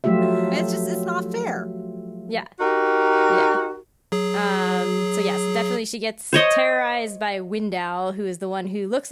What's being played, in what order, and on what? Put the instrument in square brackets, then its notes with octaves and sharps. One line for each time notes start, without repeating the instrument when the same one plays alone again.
[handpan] F3 F#3 A3 F4 G4 E5
[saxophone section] D#4 F#4 G4 A#4
[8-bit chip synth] F#3 G#4
[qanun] C5 C#5 D#5